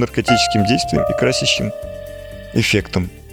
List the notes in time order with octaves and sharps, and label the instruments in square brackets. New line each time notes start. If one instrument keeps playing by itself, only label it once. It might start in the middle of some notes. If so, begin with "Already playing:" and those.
[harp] F5
[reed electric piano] D5 D#5